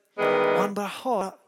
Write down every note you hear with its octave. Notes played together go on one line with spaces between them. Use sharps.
D#3 E3 G3 G#3 B3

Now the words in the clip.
och han börjar höra